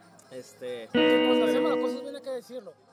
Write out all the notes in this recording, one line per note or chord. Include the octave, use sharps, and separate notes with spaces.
B3 D#4